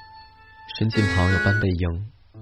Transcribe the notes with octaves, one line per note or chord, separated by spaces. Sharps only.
C3 B3 C#4 A4
G#3 F4 F#6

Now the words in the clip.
身近旁有班贝营，